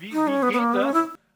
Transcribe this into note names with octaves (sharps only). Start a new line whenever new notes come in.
D#4
C#4
B3
B3
A#3
B3
C#4
E4